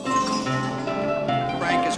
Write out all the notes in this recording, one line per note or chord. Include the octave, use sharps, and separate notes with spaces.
C4 C5
C3
G3 E5
E5
C3 F5
G5
C4 F5